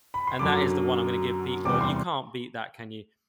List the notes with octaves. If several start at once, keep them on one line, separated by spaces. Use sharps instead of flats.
B5
C6
F#2 D3 F#3 D6
E2 C3 G3 D6
C6